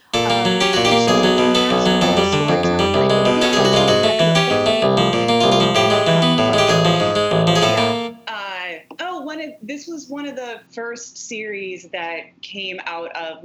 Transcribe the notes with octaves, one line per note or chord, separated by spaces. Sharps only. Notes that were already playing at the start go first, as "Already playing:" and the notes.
A#2 A4
A#3
F#3
C#4 G4
A#2 F#4
G4
A#3
B1 G#4
F#3
B2
B3 A4
B1
F#3
F2 A4
G3
D3
F2
F2
G3
C2
G#3
B2
C#4 A4
C2 G#4
F#4
G#3 F4
G#2 F#4
A3
E3
C#4 G4
G#2
A3
C2
F3
A#2
A#3
F4
C2
F4
F3
A2 G4
G#3
E3
B3
A2
G#3 G4
A1 G#4
F3
G#2
G#3
A1
F3
G#4
A2 A4
A#3